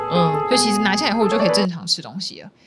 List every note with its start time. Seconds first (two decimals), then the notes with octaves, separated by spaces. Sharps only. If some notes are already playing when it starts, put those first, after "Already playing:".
Already playing: A2 G#4 A4 B4
0.16 G#4
0.34 A4
0.52 B2 G#4
1.22 A4
1.31 C#5
1.40 D5
1.49 B4